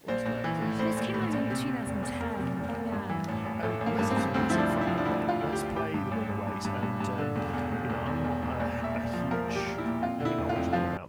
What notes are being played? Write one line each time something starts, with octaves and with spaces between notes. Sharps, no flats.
A#1 C5
A#1
E3
A2
A2 C5
A#1
A2
A#1
C3
C3
F1
E2
F1 A#4
C3
F1
A#3
E2
G2
E3
A1
A1
A1 A3
A1
A#3
G2
C4
G2
D2 C4
F3 E4
D4
C3
E4
F3
D4
D2 E4
D2
F4
D2
G4
D2
A1 G4
G2
A1
A1
G2
G2
G2
G2
D3
E1
E2
E1
E1
E2
E2
E1
A#1
A#2
E5
A#2
F3
F3 A#4
A#1
G4
A#1
E4
A#2
F2 F4
D3
E4
F1
F4
F2
F3 F4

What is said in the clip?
When did this come out? This came out in 2010. Yeah. Um, let's have some music from it then. Let's play The Runaways. And, um, you know, I'm not a, a hugely knowledgeable about